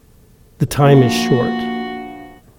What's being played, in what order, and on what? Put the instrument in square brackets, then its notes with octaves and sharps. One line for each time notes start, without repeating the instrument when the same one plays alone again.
[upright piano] G2 F3 [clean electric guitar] A#3 F4 [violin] F#4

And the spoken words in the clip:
The time is short.